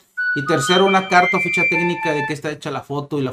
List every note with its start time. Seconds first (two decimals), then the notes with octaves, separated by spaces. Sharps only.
0.18 F#6
0.46 D#6
0.67 G7
0.86 D7
1.22 C7
1.35 D7
1.74 A5
2.00 A5